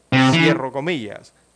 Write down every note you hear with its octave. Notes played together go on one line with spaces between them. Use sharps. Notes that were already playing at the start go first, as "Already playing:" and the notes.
C3
E3